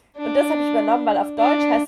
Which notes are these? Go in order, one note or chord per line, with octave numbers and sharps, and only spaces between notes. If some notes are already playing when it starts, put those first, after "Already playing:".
D4
D4